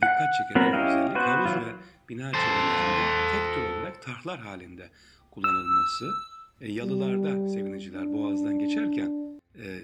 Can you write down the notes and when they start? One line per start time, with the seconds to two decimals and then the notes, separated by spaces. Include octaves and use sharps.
0.03 F#5
0.55 F#3 B3 C4 A#4 B5
0.73 C#4 E4 G4 D#5 F5
1.15 B3 F#4 B4 C5
1.46 E3 F#3 F4
2.34 A4 C5
5.44 E6
6.82 G3
7.93 D4